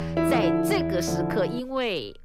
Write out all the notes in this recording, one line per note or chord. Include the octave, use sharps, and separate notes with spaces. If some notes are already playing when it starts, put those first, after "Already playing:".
Already playing: E2
E4
D3 F3
E4
E2
D3 F3